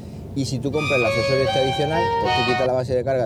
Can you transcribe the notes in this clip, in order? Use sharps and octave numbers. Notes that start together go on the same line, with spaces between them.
D6 D#6
C#5
G5
A#4
F#4 D#5